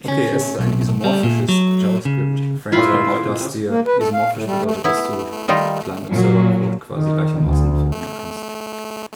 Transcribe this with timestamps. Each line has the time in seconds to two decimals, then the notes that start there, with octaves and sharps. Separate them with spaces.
0.08 C#4
0.59 B1
1.04 G3
1.23 A#2
1.49 F#3
2.05 C#3
2.72 E4 F4 B4
3.69 A#3
3.86 B4
3.99 A4
4.14 F5
4.33 A2
4.46 G3
4.62 A3
4.84 B3 E4
5.48 D#3 G3 D#4 F4
6.09 A#2 F#3
6.93 D#3
7.44 D2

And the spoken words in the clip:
Okay, es ist ein isomorphisches JavaScript-Framework, Was dir isomorphisch bedeutet, dass du Client- und Server-Code quasi gleichermaßen verwenden kannst.